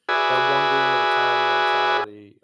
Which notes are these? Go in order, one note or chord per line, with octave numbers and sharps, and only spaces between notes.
F#4 G#4 B4 D5 E5 G#5